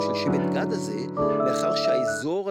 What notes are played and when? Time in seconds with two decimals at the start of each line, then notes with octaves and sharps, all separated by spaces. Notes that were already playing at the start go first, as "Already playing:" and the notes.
Already playing: G#2 E3 G#3 B4 D5 B5 D6
0.26 D3 F#3 C#4 E4 B4
1.17 D3 A3 E4 G#4 D5 D6
1.39 E5 E6
1.62 E5 E6
1.85 E5 E6
2.08 F#6